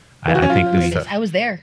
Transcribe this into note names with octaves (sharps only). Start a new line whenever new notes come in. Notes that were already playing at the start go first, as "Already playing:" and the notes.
E3
F#4
C#4
F4